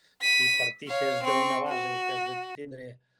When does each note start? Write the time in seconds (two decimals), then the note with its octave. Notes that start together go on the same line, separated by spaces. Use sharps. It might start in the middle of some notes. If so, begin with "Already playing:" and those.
0.22 B6 D#7
0.88 C#5 F5
1.24 C4 C#6
1.68 F#4